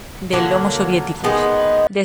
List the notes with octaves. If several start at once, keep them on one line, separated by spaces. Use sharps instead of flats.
D3 F#3 A#3
D#3 G#3 B3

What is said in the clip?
del Homo Sovieticus, de